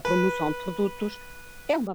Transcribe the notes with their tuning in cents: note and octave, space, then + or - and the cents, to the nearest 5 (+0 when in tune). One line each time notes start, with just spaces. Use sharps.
B4 -15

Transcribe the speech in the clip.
promoção de produtos é uma